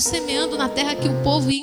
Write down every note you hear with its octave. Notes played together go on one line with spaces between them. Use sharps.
B3 A#4
B3 A4
G#3 A#4
F3
C3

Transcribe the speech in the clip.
semeando na terra que o povo ia